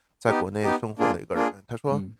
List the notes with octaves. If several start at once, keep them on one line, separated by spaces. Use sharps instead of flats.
B3 D#4 G4
B3 D#4 G4
A#3 D4 F4 G#4
A#3 D4 F4 G#4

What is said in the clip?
在国内生活的一个人，他说